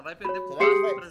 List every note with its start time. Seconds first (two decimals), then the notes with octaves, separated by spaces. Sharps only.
0.25 F#4 C#5 B5
0.60 G4 G#4 C6 C7 C#7